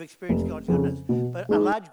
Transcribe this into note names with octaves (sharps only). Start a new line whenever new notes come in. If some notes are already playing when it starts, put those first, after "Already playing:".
F1
F2 C#3
B2
G#3 D#4 G#4